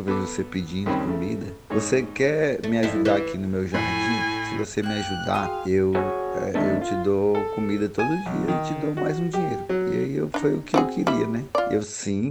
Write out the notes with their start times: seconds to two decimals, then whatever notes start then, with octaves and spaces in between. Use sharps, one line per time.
0.08 B3 A4 D6
0.86 D#2 D#3 G3 C4 C#4 B5
1.07 C#3 A3
1.70 G#2 D#4 C#5
2.63 A3
2.83 F2 E4
3.05 E3
3.74 A2 G#5
4.83 A#3 G5 F#6
5.34 F#4 G#4 F5 G5 G#5 C6 D#6
5.95 F#4 G#4 C#5
6.55 D3 D#3 G#3 A3 C4 D4
6.82 F4
7.35 A4
7.99 G#5
8.26 B1
8.48 D#3
8.97 F#4
9.34 G4
9.69 F#3
10.34 D4 D#4
10.74 C4 F#4 G#4
11.07 G3 E4
11.55 F4 D5